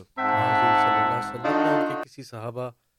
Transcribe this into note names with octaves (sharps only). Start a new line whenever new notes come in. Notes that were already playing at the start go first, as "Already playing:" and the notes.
G#2 C4 E5 F#5 A5
D4 D#4 F4 F#4 A4